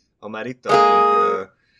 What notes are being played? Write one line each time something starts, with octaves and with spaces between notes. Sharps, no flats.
G#3 A#3 G#4 D#6